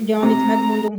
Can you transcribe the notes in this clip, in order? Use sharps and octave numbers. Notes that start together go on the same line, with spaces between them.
C3 A#5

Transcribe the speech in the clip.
ugye amit megmondunk